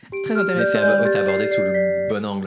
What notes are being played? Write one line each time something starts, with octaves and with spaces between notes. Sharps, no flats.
G4 D7
G4 F6
D5 G6
D5 G6
G4 A6
G4 C7
D5 C7
D5 B6